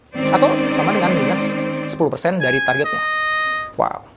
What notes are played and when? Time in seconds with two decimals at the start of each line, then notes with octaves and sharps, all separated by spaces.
0.15 D#3 G#3 C4 C#4 C5 D5
2.41 G#5
2.85 D#5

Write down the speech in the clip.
atau sama dengan minus 10% dari targetnya. Wow,